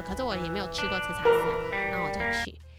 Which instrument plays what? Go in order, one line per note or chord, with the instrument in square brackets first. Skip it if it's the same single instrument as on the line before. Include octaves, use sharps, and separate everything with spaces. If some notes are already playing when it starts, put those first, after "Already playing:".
Already playing: [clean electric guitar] E3
E3
D4
[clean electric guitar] E3 [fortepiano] A#4
[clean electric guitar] G3
A#3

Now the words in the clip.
可是我也没有去过吃茶室啊，然后我就去。